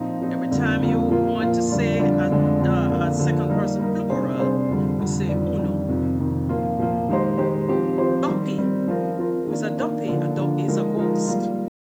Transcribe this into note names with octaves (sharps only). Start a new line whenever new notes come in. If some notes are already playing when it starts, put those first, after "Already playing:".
Already playing: A#2 F3 C4 D#4
A#2 F3 C4 D#4
F2 D3 G3 A#3
F2 D3 G3 A#3
A#2 F3 A#3 F4
A#2 F3 A#3 F4
F2 D3 G3 D4 F4
F2 D3 G3 D4 F4
F2 D3 G#3 D4
F2 D3 G#3 D4
D3 F3 A#3
D3 F3 A#3
G3 A#3 D#4 A#4
G3 A#3 D#4 A#4
C3 G3 D4 G#4 C5
C3 G3 D4 G#4 C5
F2 D3 G3
F2 D3 G3
F2 D#3 G3 D4
F2 D#3 G3 D4
F2 C3 D#3
F2 C3 D#3
A#2 F3 A#3 F4
A#2 F3 A#3 F4
D#3 G#3 D#4 G4 C5
D#3 G#3 D#4 G4 C5
F3 C4 G4 C5
F3 C4 G4 C5
D#3 G3 C4
D#3 G3 C4
F3 C4 F4 A#4
F3 C4 F4 A#4
D#3 A#3 D4
D#3 A#3 D4
D3 F3 A#3 D4
D3 F3 A#3 D4
F3 G#3 D#4 A#4
F3 G#3 D#4 A#4
G3 A#3 F4